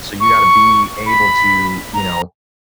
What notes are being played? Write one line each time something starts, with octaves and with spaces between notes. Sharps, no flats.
C#6
B5
A#5